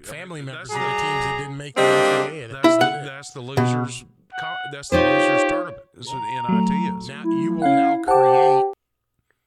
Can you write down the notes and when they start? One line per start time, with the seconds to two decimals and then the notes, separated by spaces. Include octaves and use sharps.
0.72 F#3 G#4 D5 A#5
1.77 D3 F#3 G3 A#3 C4 D4 D#5
2.64 E4
2.81 F#5
3.57 B2
4.33 F#5
4.92 D#4 F4 G4 C5 C#5
6.07 A#5
6.49 F#3 A3
7.24 E4
7.62 C#4 F5 F#5
8.08 G4 C5 F#5 A5 D6